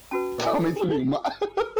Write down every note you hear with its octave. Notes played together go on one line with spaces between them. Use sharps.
C#4 F#4 B4 A5
E4 A4 C#5 G#5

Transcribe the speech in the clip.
他没听明白。